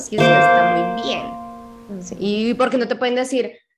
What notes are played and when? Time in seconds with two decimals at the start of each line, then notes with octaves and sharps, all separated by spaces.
0.18 A#3 C5 D6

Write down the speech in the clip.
Si usted está muy bien. Y porque no te pueden decir,